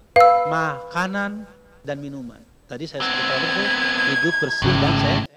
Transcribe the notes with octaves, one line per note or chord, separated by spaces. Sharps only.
B4 F5 E6
B3 C4 G#6
G#1 D#2 A2 C#3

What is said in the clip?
makanan dan minuman. Tadi saya sampai pertama tadi hidup bersih dan saya